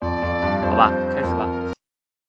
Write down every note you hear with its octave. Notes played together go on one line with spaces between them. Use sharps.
F2 D5
F2
G2
F2 C5
F2 A#4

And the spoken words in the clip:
好吧，开始吧。